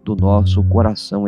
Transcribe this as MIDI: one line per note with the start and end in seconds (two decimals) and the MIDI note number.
0.19 0.87 42